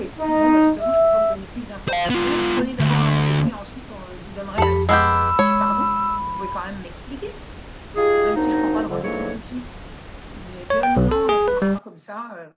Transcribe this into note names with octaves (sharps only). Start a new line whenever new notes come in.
D#4
E5
C5 F5
B3 F4
D2
F2 G4 A4 B5
G#3 B3 G4 B5 E6
G#3 C#5
D#4 F4 G4 G#4
F#3 A#3 C4 D4 D#4
F2 D3
G#2 D3 E3 F#3 A#3 C#5
C#5
G5
B1
A4
G#4
B4
G3